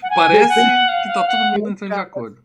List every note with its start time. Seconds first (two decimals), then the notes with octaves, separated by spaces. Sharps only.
0.02 F#5
0.10 G#5
0.49 F#5
0.88 F5
1.07 F5
1.27 F#5